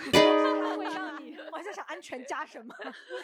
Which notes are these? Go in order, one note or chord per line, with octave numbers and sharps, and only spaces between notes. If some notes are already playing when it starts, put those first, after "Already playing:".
D#4 G#4 B4 D5